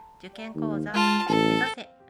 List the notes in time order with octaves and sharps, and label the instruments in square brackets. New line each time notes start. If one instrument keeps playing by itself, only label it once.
[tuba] D#2
[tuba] G#3 [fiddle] F4 A5
[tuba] A1 [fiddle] A4